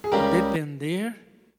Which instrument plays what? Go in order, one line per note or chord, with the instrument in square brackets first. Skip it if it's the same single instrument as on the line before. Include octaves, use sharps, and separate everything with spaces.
[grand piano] G#4
[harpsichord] C#2 C#3 G3 [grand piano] G4 A#4